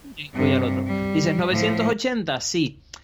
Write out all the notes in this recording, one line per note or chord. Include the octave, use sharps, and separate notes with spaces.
G2 C3
G3
A2 F3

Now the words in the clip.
Ya incluye al otro. Dices, 980, sí.